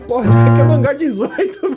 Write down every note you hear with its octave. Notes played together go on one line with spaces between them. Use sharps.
A#2